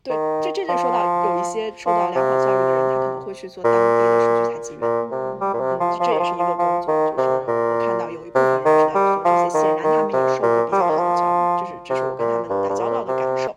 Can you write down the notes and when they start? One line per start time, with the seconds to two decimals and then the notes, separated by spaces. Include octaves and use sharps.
0.10 D#3
0.69 F3
1.86 F3
2.16 C3
3.64 A#2
4.82 A#2
5.11 C3
5.41 G3
5.54 A#2
5.60 C3
5.80 F3
6.00 F3
6.13 D#3
6.19 F3
6.39 F3
6.59 F3
6.88 D#3
7.17 C3
7.47 A#2
8.35 C3
8.65 D#3
8.95 G3
9.25 F3
9.54 D#3
9.84 D#3
10.13 C3
10.43 A#2
10.72 G3
10.81 F3
10.90 D#3
10.99 F3
11.90 C3
12.19 A#2
12.49 G2
12.70 G2
12.79 A#2
13.08 C3